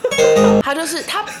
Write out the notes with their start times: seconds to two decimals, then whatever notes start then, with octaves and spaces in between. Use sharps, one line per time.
0.12 C#5
0.18 D#3 C5
0.36 G#2 D#5